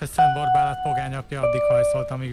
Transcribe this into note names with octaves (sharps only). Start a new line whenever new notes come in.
F#5
D5